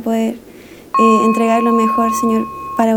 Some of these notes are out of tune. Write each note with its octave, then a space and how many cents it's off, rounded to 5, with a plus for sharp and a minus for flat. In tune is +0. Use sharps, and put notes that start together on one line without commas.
C#6 -40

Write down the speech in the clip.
poder eh, entregar lo mejor, Señor, para